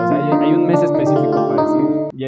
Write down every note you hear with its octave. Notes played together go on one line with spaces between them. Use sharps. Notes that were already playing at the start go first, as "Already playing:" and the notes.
Already playing: F3 A#3 F4
D3
D3 D#4
F3
D3 D4
D3 D#4
G4
A3 F4
F4
A3 G4
D3 D#4
D3